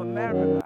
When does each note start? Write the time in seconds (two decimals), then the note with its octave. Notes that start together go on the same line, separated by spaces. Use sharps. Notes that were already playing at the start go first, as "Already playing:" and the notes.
Already playing: A#2
0.14 A#3
0.24 F#2 D#3 F#3 G#3
0.38 G#3
0.46 F#3